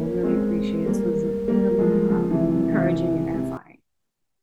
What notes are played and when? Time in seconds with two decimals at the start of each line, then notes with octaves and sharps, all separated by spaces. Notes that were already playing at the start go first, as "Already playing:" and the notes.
Already playing: A#3 C#4
0.23 G#3 C4
0.86 G3 A#3
1.48 G3 A#3
1.79 F3 G#3
2.10 C#3 F3
2.30 C3 E3
2.51 C3
2.73 C3 E3
3.34 C3